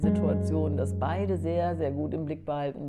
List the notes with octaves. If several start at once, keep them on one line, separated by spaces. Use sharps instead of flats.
F#2 G#3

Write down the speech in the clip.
Situation, dass beide sehr, sehr gut im Blick behalten